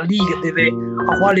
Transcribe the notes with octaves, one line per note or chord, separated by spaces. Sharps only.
F#3 C6 D#6
A#2
F#3 G6
F#6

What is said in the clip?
lì, che deve, a quale